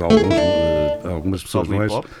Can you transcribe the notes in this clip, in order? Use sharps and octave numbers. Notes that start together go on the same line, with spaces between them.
A3
G#4
A#4
E4
D4